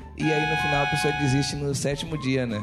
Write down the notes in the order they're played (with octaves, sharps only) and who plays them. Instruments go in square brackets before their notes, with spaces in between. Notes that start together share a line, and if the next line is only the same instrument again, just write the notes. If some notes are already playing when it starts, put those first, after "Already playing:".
[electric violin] F#5 G#5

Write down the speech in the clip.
e aí no final a pessoa desiste no sétimo dia, né?